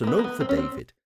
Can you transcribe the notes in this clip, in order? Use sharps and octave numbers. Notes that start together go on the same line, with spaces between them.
A#3
B3
A#3
B3
C4
C#4
C4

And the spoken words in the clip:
a note for David